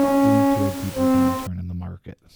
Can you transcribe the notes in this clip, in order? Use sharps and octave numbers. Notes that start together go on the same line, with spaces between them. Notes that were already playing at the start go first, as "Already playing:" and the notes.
Already playing: C#4
C4